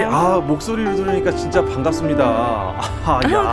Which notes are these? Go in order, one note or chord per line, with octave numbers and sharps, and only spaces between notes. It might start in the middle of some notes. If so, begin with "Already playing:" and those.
F4
G4
G4
F4
G4
E4
D4
C4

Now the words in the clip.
예, 아, 목소리를 들으니까 진짜 반갑습니다. 아, 야.